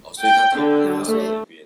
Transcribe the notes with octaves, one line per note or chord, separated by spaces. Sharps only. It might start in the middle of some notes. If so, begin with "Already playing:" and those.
G5
D3
A3